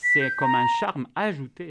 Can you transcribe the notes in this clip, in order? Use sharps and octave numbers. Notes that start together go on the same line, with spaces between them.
B6
G6
A#5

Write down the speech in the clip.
comme un charme ajouté.